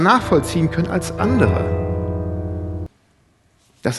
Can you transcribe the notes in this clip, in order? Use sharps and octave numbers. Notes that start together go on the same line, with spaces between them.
A1 E2 D5
G#1 F#2 G#4 C5 D#5
F2 F#3 E4 B4 D#5 E7